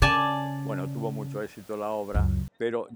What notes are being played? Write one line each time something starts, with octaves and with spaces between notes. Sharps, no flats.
C#3 D5 G#5 A5
C#2 F#2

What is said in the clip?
Bueno, tuvo mucho éxito la obra, pero